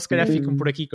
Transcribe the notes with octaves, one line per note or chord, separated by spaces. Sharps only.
C3
A3
D#3
C#3